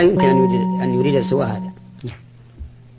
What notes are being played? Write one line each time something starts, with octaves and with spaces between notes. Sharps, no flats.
F#3 A#5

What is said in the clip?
يمكن أن يريد, أن يريد سوى هذا. نعم.